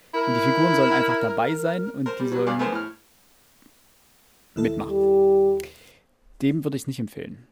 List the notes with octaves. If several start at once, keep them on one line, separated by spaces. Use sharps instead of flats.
E4 A#4
A#4 C5
G3
F#3 G3
G2 G#4 D5 F5
A3 B3 G#4 A#4 C5
A2 F6
D#2 E4 A4
G3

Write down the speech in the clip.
und die Figuren sollen einfach dabei sein und die sollen mitmachen. Dem würde ich es nicht empfehlen.